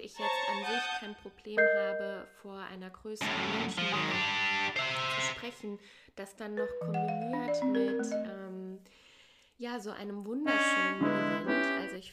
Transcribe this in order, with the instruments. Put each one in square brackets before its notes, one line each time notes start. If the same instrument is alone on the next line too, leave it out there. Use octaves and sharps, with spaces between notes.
[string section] C5 C#5 A5 A#5 C#6
F#5 A5 D#6 G6
[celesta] A#4 D#5 G6 C7
[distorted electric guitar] F#2 A2
F3
D#3 G#3
D4 G4
C5 E5
[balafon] B4
E3
F#5
F5
F5
D4
D5
C4
A#4
A#4
A3
D#5
[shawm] C#4 [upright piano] D4 D#5
[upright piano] D3 G#3 B3 [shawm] E4
[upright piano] B3 C#4 E4 [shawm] G4